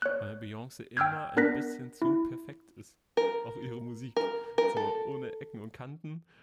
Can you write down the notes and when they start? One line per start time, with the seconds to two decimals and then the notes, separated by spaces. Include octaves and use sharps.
0.02 C#5 F#6
0.97 G5 E6 F6 G6 G#6
1.37 B3 D4 A#4 F#6 A#6 B6
2.02 E4
3.17 A#4
4.16 A#4
4.58 A#4
4.77 A4